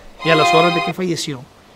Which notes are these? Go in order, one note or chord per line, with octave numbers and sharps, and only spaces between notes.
F4 G4 C6 D#6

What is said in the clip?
y a las horas de que falleció,